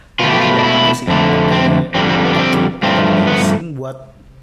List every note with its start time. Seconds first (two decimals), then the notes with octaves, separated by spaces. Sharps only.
0.19 B2 A3 F4
0.30 G4
0.41 F4
0.59 D4
0.63 E4
1.07 F2 D3 A3
1.52 C4
1.95 F2 D3 G3 C4
2.09 C4
2.25 B3
2.33 D4
2.39 C4
2.83 G2 F3 A3 C4
3.27 B3